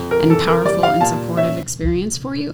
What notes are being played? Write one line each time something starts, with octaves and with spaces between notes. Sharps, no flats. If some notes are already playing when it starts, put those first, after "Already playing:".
Already playing: F2
A#4
E3 A4
A#4
G3 D5
F5
A#2 A5
C#4 E5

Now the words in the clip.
and powerful and supportive experience for you.